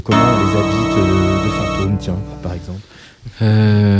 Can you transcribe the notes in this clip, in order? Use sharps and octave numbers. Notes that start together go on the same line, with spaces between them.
B1 F#2 D3 E4 D#5 C#6 E6